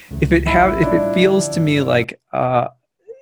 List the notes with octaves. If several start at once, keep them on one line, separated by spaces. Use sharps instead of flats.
C#2 C#3 E3 A3
A1 A2 F3 E4
A2 G3 C#4 D4 F4
D3 F3 C#4 E4 G4
G2 E3 A#3 C#4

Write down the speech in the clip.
if it have if it feels to me like uh,